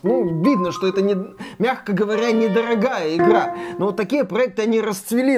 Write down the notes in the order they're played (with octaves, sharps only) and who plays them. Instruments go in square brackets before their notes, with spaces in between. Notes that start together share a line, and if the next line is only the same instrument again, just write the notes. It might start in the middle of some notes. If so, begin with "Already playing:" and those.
[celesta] F4
C6
D#6
G4
[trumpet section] A#4 D5
[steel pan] F4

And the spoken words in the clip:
Ну, видно, что это, не, мягко говоря, говоря, недорогая игра. Но вот такие проекты, они расцвели.